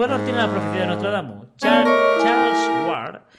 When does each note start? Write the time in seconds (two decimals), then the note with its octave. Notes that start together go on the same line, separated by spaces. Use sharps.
0.08 G#2
1.63 D#2 G3 B3 C#4 D5 A5
1.85 A3 G4 A#4 C#5 D#5 C#6
2.16 E4 G#5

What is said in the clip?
valor tiene la profecía de Nostradamus? Charles Ward